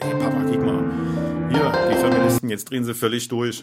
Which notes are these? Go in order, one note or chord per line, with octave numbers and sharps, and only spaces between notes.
D3 C5
C4
A3
E2
A#3
E3
D4
E3
G3 A#4
F4 C5
C4 C5
A#2 C5